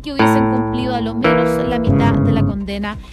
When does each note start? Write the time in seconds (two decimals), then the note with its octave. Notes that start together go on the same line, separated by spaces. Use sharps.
0.19 A2 A#5
1.24 E3 A#3
1.87 G1 G#2 C#3